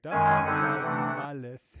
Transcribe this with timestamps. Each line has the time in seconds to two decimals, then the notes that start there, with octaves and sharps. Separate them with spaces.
0.11 F#2 D#3 G#3 C#4 G#5
0.46 D3 G3 C4 D#4 F#5
0.81 C3 E3 A3 D4 F#5